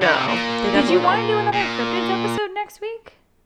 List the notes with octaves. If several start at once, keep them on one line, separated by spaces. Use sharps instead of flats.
D3
C3
A#2
A#2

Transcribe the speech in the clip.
No, Nightcrawlers. Did you want to do another cryptids episode next week?